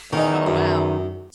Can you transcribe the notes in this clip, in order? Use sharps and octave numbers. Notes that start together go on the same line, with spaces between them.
E2 D#3 C#4 D#4
F#2